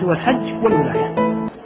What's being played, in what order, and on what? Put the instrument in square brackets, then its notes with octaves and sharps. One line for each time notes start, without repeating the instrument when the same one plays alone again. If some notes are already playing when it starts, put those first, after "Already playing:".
Already playing: [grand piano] E3 E4
A3 E4
[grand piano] E3 [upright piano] A4
[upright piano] A4
[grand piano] A3 E4 [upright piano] B4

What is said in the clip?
والحج والولاية.